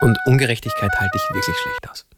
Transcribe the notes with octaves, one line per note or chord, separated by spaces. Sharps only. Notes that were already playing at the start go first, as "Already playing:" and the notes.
Already playing: F#5
D#5
F#5
D#5
B4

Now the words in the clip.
Und Ungerechtigkeit halte ich wirklich schlecht aus.